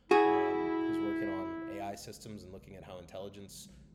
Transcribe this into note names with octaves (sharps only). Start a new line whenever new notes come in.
E4 F#4 G#4